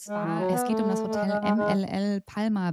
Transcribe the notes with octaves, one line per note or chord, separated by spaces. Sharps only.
G#3
E3
F#3
B3
A3
G#3
G#3
G#3
G#3
E3